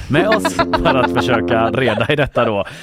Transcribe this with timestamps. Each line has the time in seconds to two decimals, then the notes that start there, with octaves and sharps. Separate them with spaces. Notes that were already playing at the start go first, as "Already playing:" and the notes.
0.11 F#2
0.51 F2